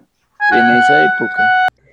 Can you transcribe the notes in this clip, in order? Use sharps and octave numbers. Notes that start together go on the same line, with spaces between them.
G#5
F#5
F#5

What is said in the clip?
En esa época.